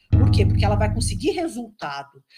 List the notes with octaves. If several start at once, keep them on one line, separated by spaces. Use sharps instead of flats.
D#1 E2 G#2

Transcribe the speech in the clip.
Por quê? Porque ela vai conseguir resultado.